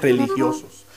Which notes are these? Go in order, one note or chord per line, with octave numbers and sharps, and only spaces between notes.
F#4
C#4
G4
D#4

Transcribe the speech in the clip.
religiosos